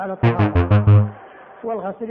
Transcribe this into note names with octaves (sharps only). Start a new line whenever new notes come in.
A#2
G#2
F2
G#2
G#2